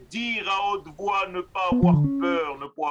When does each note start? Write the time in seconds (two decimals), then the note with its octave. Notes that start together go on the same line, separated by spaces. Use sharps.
1.72 B3
1.83 F3
1.93 D3
2.04 C#4